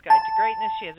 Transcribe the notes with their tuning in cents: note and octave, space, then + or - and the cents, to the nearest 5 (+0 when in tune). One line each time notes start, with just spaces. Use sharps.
A5 +0